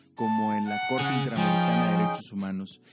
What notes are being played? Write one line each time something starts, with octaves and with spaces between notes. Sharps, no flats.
A5
F#5
C#3 G#4
F3 C#4 D#4 G#4 G5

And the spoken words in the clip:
como en la Corte Interamericana de Derechos Humanos.